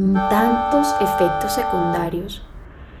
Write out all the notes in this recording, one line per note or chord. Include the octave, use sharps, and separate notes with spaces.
D4 A4 G5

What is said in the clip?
tantos efectos secundarios,